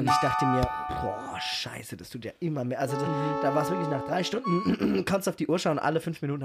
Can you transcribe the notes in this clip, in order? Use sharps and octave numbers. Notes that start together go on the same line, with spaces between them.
F#5 A5 D6 D#6
C#4 A4
C#6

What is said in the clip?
Und ich dachte mir, boah, scheiße, das tut ja immer mehr. Also das, da war es wirklich nach drei Stunden, kannst auf die Uhr schauen, alle fünf Minuten